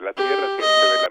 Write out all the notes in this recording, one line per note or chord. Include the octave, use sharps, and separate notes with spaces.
G4
D#5